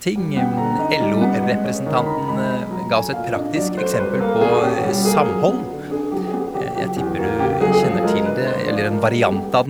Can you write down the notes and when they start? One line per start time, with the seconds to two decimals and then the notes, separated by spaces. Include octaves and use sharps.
0.15 G3
0.36 B3 G5
0.57 D3 A#5
0.79 D#4
1.00 G3
1.21 B3
1.44 G#3
1.64 C#4
1.86 D#3
1.96 B5
2.06 D#3 A#5
2.28 G#3 B5
2.49 C#4 B5
2.70 F#3 A#5
2.92 A3 G#5
3.13 A#2 F5
3.35 D4 D#5
3.56 F#3 D5
3.77 A3 C5
3.93 C5
3.99 G3 B4
4.20 A#3 A4
4.41 B2 G#4
4.54 F#4
4.62 C#4 G4
4.78 F#4
4.83 G3 G4
5.05 A#3 G#4
5.26 F#3
5.48 B3
5.70 D3
5.90 D4 G#4
6.11 F#3 G4
6.27 G#4
6.32 B3 G4
6.54 C#3 G4
6.75 F#3 G4
6.96 E2 G4
7.18 A#3 F#4
7.39 C#3 G4
7.60 F#3 G#4
7.72 G#4
7.82 F3 A4
8.03 G#3 A#4
8.25 D3 B4
8.47 D3 C5
8.67 F3 D5
8.88 G#3 A#4
9.10 G3 A4
9.21 G4
9.32 B3 G#4